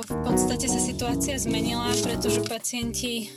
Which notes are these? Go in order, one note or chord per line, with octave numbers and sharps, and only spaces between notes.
D#2
D#3 F#3 B3 F#4
D#2
D#3 F#3 B3 F#4
F#1
F#2 C#3 E3
F#1
F#2 C#3 E3
B1
A2 G#3
B1
A2 G#3